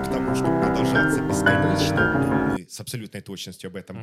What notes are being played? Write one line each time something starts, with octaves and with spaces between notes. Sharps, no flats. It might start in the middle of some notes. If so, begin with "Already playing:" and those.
Already playing: C2
C3
C2
E3
C2
C3
D#3 F6 G6
D#3
G2
G2 F#6 G#6
D#3
D#3
D2 F6 G6
C#3
D2